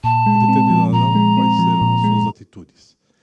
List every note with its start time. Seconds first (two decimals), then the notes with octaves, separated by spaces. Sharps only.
0.04 A#2 A5
0.26 G#3
0.48 C4
0.70 F3
0.92 A#2 A#5
1.15 G#3
1.37 C4
1.59 F3
1.81 A#2
2.04 G#3